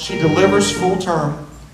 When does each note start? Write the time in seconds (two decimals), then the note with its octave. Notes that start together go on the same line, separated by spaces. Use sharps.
0.09 G3 A#4
0.25 G2
0.43 D3
0.60 D3
0.76 F3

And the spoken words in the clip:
She delivers full term